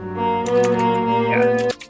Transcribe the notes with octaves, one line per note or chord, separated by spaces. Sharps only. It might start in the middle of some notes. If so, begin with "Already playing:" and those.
Already playing: G2 F#3
A#3
A#2 F#3 B3
A#3
A#2 G3 A#3
B3